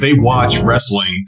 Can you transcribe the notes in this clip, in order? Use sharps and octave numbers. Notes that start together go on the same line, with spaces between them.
A#1
G#2 D#3 A#3 F4
A#1